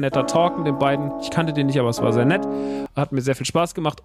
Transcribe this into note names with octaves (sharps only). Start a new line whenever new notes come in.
E3 A3 C#4 D4
C#3 G#3